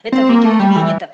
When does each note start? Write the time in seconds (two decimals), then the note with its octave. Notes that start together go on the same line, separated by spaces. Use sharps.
0.12 C4
0.29 A#3
0.45 A3
0.59 G3
0.76 E3